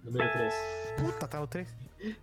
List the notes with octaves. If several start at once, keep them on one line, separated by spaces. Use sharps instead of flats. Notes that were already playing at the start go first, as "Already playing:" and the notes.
A4 E5 G#5 A5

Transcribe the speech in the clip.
Número 3. Puta, tá no 3.